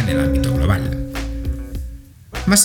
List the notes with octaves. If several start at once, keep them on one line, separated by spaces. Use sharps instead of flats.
C#4 C5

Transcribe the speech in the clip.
en el ámbito global. Más